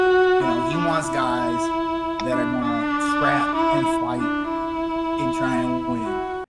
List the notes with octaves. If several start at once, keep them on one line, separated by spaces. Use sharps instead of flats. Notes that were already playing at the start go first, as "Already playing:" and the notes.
Already playing: F#4
E4
D4
E4
D4
D4
E4
D4
E4
F#4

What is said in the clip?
you know, he wants guys that are gonna scrap and fight and try and win